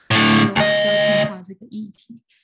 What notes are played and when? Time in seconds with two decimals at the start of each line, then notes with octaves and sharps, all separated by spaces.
0.11 A2 D3
0.56 D2 D#5